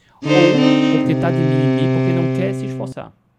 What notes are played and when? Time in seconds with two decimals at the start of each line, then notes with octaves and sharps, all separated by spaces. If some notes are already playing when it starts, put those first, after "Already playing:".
0.23 D3 D#4 C5
0.57 C4 D#4
1.03 C3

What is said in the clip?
ou porque está de mimimi porque não quer se esforçar.